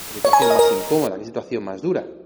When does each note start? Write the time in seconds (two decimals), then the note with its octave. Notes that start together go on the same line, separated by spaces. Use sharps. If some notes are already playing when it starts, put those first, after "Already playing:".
0.25 C#5
0.33 G#5
0.42 A#4
0.50 D#5
0.59 A#4